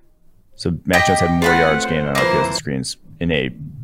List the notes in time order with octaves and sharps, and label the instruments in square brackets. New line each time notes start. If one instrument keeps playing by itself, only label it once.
[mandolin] G4 D#5 G5
[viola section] A3 C4 F#5 [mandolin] F4 B4 F6
[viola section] C5
[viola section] E3 F3 C4 [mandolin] A#3 C5